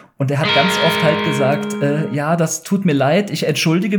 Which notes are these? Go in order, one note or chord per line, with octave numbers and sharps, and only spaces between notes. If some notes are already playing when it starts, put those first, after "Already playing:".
G#3 A#4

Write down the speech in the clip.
und er hat ganz oft halt gesagt, äh, ja, das tut mir leid, ich entschuldige